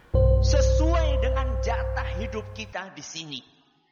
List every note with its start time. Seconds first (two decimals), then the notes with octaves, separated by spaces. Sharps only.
0.14 B1 G2 C5